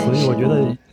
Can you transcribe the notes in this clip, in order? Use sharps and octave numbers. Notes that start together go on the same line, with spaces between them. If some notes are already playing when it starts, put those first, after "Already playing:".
Already playing: A2 E3 G#3
A2 E3 G#3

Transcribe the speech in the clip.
所以我觉得，